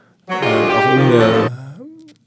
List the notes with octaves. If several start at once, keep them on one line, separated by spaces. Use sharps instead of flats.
F#3
D4 F4 G4 G#4 D#5
G4
D#3 F3
F2 A#2 C#4 A4
D#2 F3